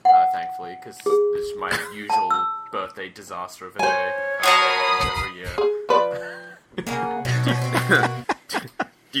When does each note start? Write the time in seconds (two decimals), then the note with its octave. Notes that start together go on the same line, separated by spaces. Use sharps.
0.05 F#5
1.06 G#4
2.10 A5
2.31 E6
3.79 C5 C#5 G#5
4.43 F#4 A#4 A5 B5 D#6 C7
5.58 G#4
5.89 F3 B4 D5
6.87 C#3 A#3 G#4 F#5
7.25 B2 F#3
7.48 C#4
7.62 C4 F#4
7.95 A#3 B3 F#4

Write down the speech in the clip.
uh, thankfully, because this is my usual birthday disaster of a day. Uh, it happens every year. Do